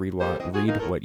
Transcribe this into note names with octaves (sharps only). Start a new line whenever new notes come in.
G3 A#3 G4 A4 C5
E2 C4 D#5
F4 F#4 G#4
E2 D#3 A#3 D#4
A2 A4 A#4